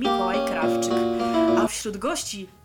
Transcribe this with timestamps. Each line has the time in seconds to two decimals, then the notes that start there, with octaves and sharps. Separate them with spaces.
0.05 A#3 G4
0.34 C#4
0.62 A#2
0.91 A#2 F#4
1.20 A#3
1.34 E4
1.48 A#2